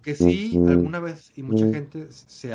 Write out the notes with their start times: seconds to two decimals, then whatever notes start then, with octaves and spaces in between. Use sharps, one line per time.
0.20 F2
0.52 F2
1.50 A2